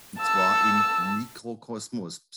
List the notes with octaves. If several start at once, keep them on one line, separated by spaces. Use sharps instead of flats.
A5 E6